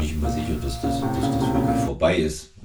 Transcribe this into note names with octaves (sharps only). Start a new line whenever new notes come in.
A#2
A#2 C#3
A2 C3
A#2 C#3
A2 C3
A#2 C#3
A#2 C#3